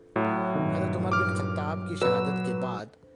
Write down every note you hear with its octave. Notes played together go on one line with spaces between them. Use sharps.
A2 F#3
G2 A#2 D#3
D6 F6
A#2 F#3 B4 E6